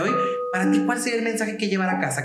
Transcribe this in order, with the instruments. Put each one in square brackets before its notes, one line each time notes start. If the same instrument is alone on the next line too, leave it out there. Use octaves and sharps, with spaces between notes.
[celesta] B4 D#6
[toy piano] D4
C#4 G#5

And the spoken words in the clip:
hoy. Para ti, ¿cuál sería el mensaje que llevar a casa?